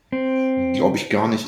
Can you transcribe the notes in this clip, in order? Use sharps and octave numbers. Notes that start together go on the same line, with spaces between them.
C4